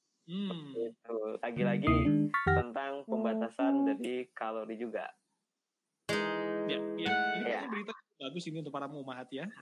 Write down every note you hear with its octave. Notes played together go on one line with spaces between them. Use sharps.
D3 G3
D2 C3 A#3 E4 D#6 C7
D#3 G#3 D4
C#6 F6 A6 B6
F2 D#3 G4 F#5 F6 A#6
A3
C#4
E3 G#3 D#4
A3 F#5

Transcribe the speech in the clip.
Hmm. Lagi-lagi tentang pembatasan dari kalori juga. Ya, ya. Ini Ya. kayaknya berita bagus ini untuk para mumahat ya.